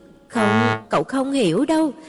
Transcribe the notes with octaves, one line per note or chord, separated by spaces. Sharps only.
A2